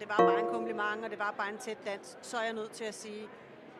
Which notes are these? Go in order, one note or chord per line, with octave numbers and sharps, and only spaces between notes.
E4 F4 A#4 C#5 F5 C#6